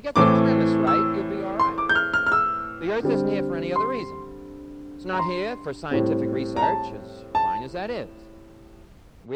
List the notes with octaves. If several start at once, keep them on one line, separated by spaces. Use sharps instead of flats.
A2 E3 A3 C4 D6
E6
C6
D6
G6
F6
F6
F6
E6
D3 G3 C4
C6
A#5
C6
A2 G3 C4
A#5
A5
A5